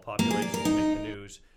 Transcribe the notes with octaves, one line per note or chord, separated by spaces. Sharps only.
A#3
G#4
D5
A#4
D#4